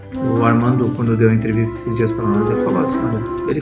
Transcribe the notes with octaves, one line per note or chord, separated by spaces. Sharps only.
C4
D4
D4
D4
D4
C4
E4
F4
F4
E4
F4
G#4
B3
C4
E4
F4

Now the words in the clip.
O Armando, quando deu a entrevista esses dias para nós, ele falou assim: olha, ele